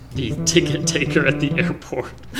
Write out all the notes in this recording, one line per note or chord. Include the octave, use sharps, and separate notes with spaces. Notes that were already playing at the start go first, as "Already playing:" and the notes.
F2 D3
D3
E3
D3
E3
D3
E3
D3
E3
F3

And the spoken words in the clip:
the ticket taker at the airport.